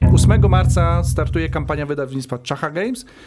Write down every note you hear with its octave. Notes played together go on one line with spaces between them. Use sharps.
C2 F2 B2